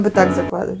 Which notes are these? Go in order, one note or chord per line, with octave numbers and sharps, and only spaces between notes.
F#2 D3 F#3 B3 D4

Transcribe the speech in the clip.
бы так закладывать.